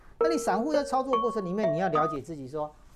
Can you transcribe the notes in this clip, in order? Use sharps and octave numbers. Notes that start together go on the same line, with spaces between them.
A#4
C#5
C#6
E5
D#6